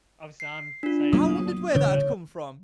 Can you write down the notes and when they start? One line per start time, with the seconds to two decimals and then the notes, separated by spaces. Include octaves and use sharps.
0.40 C7
0.83 D4 F4
1.13 F#3 A#3 B3 D#6
1.75 A1 C#3 C#5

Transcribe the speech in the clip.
obviously, I'm saying. I wondered to where that had come from.